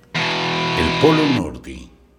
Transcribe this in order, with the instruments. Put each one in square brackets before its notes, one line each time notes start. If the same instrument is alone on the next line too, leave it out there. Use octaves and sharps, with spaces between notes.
[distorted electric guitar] E2 B2